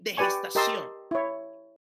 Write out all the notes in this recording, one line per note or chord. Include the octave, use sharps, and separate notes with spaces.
G4 B4 D5 G#5 C#6
G4 A#4 D#5 A5 C6 E6
E4 C#5